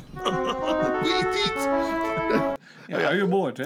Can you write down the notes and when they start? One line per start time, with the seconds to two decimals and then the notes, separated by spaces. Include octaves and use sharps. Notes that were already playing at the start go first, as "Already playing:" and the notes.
0.16 F#4
0.32 C4
0.47 C4
0.62 D#4
0.78 F#4
0.94 A4
1.09 F#4
1.25 A4
1.41 A4
1.55 C#4
1.72 E4
1.88 E4
2.03 A4
2.18 E4
2.35 C#4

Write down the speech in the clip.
het niet? Ja, je boord, hè?